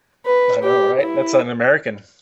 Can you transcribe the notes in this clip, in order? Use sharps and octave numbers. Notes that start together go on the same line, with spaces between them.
B4
G4
E4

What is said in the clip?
I know, right? That's an American.